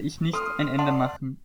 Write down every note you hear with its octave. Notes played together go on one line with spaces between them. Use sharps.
A4 C6 D#6 F6
D5 F#5 A5 C6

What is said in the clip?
ich nicht ein Ende machen,